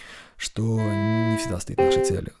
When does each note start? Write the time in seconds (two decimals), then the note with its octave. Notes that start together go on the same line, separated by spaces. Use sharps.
0.78 E4
1.78 C4 G4